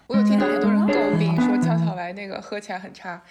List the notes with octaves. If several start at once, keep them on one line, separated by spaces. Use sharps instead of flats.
G#3
D4 G#4 C#5
G#3
D4 G#4 C#5
E3
B3 D4
E3